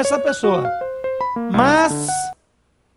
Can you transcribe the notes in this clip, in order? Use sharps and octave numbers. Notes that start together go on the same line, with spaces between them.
C#5
F#6
F#4
F5
C5
C5
B5
A#3
C2
A5
D3
F#5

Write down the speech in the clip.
essa pessoa. Mas,